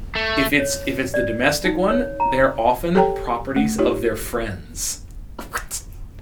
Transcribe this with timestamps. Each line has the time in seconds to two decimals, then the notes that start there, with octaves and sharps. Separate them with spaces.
0.15 A3
0.60 C#5
1.14 D5
1.65 D#4
1.91 C#5
2.20 A#5
2.95 G4 A4 C#5 G5 A#5
3.56 A3
3.79 D#4 F4 G4 C#5